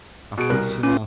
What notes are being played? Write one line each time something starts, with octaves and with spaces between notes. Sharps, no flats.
B2 G#4 D7
C2 A#4 F#6
C#4 F4 B4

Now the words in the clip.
affischerna